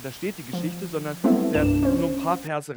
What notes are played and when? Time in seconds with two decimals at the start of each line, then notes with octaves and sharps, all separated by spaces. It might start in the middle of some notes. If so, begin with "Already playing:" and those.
0.53 F3
1.24 F#3 G3 A3 B3 C4 E4
1.54 C2 G2 D4 E7
1.83 C#4 C5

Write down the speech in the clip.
da steht die Geschichte, sondern werde nur ein paar Verse